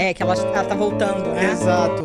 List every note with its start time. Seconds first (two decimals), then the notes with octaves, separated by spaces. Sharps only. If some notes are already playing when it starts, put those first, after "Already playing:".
0.20 A2
0.37 G3
0.55 A#3
0.73 D4
0.90 A2
1.08 G3
1.25 A#3
1.43 D4
1.61 A2
1.77 G3